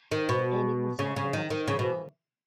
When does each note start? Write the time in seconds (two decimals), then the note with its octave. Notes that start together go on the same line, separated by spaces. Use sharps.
0.12 D#3
0.29 B2
0.99 C#3
1.16 C#3
1.33 D#3
1.50 D#3
1.68 C#3
1.79 B2